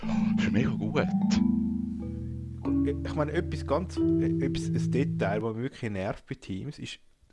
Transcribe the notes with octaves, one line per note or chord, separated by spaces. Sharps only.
A2 E3 A3
G3
A3
A2 E3
F#3
G3
A3
E2 D3 B3
E2 B2
E2 D3 C#4
E2 D3
G2 E3 E4
A2 E3